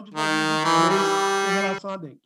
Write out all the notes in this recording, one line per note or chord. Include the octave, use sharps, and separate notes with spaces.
D#3
E3
G3